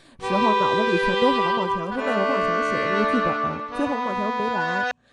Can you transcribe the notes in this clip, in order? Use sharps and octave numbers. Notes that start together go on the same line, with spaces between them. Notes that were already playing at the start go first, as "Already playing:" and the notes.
G4 B4
B3
A3 D4
B3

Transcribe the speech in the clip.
时候，脑子里全都是王宝强，是为王宝强写的这个剧本儿。最后王宝强没来，